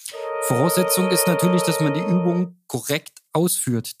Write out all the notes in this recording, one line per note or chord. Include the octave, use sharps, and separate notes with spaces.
A4 A#4 C#5 D#5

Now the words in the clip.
Voraussetzung ist natürlich, dass man die Übung korrekt ausführt.